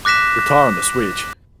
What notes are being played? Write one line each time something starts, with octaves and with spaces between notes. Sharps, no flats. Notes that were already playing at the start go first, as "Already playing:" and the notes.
D6 F#6 A#6 B6 E7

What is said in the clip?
Retire on the Switch.